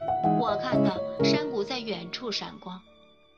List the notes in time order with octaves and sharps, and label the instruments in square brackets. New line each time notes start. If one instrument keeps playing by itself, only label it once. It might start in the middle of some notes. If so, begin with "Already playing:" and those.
Already playing: [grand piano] E5
F#5
[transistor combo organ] E3 G#3 D#4 [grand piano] F#5
[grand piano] D#5
[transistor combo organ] C#3 G#3 C#4 E4 [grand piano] D#5
[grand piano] C#5
[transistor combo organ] C#3 G#3 C#4 E4 [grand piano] A#4